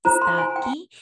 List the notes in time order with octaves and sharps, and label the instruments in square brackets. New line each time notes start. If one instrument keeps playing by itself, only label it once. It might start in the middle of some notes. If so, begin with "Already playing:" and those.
[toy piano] F4 C5 A#5
C6
G#5
G5